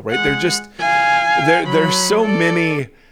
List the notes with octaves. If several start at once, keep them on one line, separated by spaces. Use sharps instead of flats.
G#3 F#5
F5 G#5
F#3 B5
A4 D5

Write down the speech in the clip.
right? They're just there there's so many